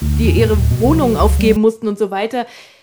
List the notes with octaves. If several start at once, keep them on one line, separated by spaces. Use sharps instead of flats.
D2
E2
A#2
D1
B2
C2
F#3
C#2
G3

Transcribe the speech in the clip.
die ihre Wohnungen aufgeben mussten und so weiter,